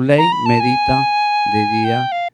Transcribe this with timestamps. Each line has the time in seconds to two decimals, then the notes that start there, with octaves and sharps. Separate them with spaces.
0.18 A#5
0.32 B5
0.46 A5
0.60 G#5
1.84 G5
2.12 F5